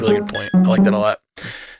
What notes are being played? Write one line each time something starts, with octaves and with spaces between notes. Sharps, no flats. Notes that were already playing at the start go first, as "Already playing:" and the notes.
G#3
G#6
F#3
G3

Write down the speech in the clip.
really good point. I like that a lot.